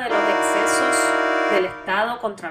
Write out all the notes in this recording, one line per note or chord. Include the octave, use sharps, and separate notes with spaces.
D#4 E4 F#4 A#4 D5 F5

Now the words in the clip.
de los excesos del Estado contra